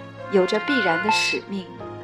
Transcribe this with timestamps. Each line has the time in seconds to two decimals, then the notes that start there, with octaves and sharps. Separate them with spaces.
0.20 F4
0.68 F#6
1.09 A5 E7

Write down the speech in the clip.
有着必然的使命，